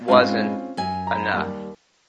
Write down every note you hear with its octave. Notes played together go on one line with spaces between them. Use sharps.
G#2 B2 G#3 C4 C#4 F4
F#2 G#5
A#5 B5
D#2 G3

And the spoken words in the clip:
wasn't enough.